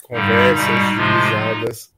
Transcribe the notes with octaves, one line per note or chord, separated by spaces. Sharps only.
G2 D3 G3 D#4
B2 G3 D#4
C3 F3 G#3 F4
D#4